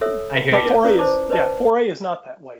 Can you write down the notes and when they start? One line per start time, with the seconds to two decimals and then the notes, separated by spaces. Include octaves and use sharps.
0.01 A4 C#5 E5 E6
0.53 B4 G5 A5 B5 D6
0.84 C#4 F4 B4 D5 A#5 D#6
0.99 E4 C5 D5 A5 D6
1.30 B4 C5 D5 D#5 A5